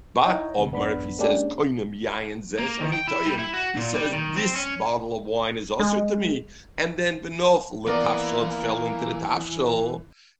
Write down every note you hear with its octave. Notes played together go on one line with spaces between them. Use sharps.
D#4 E4 C#5 D#5 G5 A#5
D2 C3
A1 F#2 B3 D4 B5
G#3 A#3 C#4 D4 G4
A#3
D#3
G5
E4
G3
E4
F#4
A#2
G3
D#3
C4
C#4
G#3
E3 A#3 B3 A#4 D5